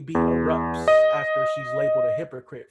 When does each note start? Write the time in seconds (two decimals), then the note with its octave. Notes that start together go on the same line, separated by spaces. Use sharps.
0.15 E2
0.88 D#5